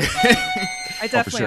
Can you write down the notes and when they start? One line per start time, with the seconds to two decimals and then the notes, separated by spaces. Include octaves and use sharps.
0.15 F#5
0.58 C7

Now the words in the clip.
so I oh, definitely sure.